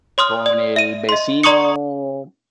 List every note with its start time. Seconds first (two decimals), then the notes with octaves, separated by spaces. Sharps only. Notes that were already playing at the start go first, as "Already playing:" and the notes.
0.18 C#5 C6 D#6 F6
0.46 D5
0.76 E5 D#7
1.09 D#5 C6
1.43 D5 A#5 C6 C#6 D#6 C#7